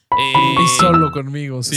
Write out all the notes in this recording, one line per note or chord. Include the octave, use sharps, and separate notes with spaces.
B5
C#3 E3 B5
C#6
E2 E6
E6